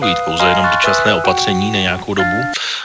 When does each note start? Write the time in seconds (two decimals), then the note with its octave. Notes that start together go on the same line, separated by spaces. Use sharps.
0.02 B4 F5 D#6
0.40 D#5 F5 G#5 A#5 C6 F6
0.64 C6 C#6 F6 F#6 A6
0.84 B4 E5 G#5 D#6 E6 F#6
1.24 F#4 F#5 G5
2.18 D4 F5 F6 A6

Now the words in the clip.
být pouze jenom dočasné opatření na nějakou dobu. Uh,